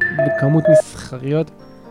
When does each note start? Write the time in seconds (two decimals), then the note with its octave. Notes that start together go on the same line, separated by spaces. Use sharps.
0.01 A6
0.19 E5
0.65 D#5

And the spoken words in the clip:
בכמות מסחריות,